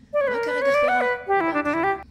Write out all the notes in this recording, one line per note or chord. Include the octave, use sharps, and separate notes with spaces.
D5
C#5
B4
A#4
B4
C#5
D5
F#5
B4
G4
E4
D4
D4
E4
G4